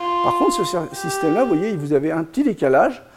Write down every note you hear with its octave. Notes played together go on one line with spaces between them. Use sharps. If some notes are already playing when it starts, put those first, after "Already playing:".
Already playing: F4
G4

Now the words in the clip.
Par contre, ce système-là, vous voyez, vous avez un petit décalage.